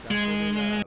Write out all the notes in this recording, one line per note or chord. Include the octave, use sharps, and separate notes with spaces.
G#3